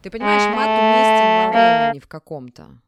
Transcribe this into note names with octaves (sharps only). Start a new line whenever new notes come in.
G#3
A3
A#3